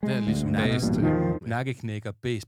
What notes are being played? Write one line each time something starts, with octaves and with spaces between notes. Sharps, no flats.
G#3
D2
B2
A1 G2 A#2
E2 D#3 F3